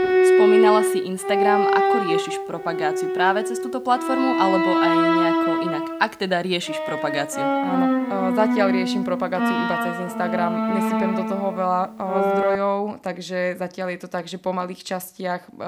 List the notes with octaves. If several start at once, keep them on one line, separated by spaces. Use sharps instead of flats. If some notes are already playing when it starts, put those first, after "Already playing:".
Already playing: F#4
G4
F#4
E4
D#4
C#4
C4
B3
A#3
A3
G3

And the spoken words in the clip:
Spomínala si Instagram, ako riešiš propagáciu? Práve cez túto platformu alebo aj nejako inak? Ak teda riešiš propagáciu? Áno, e, zatiaľ riešim propagáciu iba cez Instagram. Nesypem do toho veľa e, zdrojov, takže zatiaľ je to tak, že po malých častiach e,